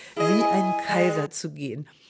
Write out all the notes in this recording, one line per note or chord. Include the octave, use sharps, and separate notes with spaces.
E4 G#4 D#5
G#5
G3 G#3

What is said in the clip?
wie ein Kaiser zu gehen.